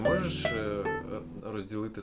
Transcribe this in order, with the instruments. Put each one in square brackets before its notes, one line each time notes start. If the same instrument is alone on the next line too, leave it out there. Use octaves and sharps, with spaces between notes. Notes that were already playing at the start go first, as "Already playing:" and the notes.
[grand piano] E2 D3 F#3 [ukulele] D5
[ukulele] E5
A4